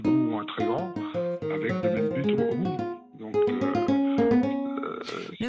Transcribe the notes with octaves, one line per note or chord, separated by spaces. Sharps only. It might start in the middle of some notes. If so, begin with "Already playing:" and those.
D#4
F4
F4
D#4
F3
D#3
F#3
F3
D#3
F3
G#3
A#3
B3
F#4
F4
G#4
B3
C#4
F4
C#4
A#3
B3
C#4